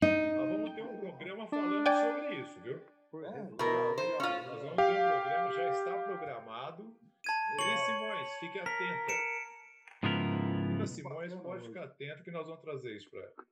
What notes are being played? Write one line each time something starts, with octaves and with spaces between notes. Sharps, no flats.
D#4
D4
D5 G5 G#5
B2 A#4
C5
C#4 F4
G4 F5
A5 G#6 D#7
C#5 C#7 F#7
A#4 B6
C#7 D7 E7
G#2 C#3 F3 B3 E4 A#4